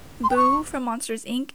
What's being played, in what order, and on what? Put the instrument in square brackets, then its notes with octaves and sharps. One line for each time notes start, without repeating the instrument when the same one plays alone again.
[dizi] C6
G5
C#6